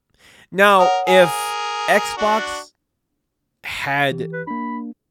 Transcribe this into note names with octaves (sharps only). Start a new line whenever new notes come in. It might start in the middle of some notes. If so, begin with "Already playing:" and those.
A#4 C#5 F#5 D#6
G#4 A#4 G#5
D4 F#4
E3 G4
B4
A#3 D4 B5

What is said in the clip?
Now, if Xbox had